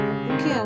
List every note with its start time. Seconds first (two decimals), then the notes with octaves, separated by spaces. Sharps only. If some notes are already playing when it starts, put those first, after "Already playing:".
Already playing: C#3 G#3
0.11 G#3
0.30 D#3 C4